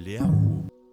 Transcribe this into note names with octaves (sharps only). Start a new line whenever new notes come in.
G#2 D#3 F#3 C#4